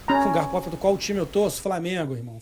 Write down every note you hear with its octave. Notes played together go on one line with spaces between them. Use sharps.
C#4 A#5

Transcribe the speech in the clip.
O Garpop do qual time eu torço? Flamengo, irmão.